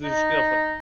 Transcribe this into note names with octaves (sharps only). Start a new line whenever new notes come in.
D#4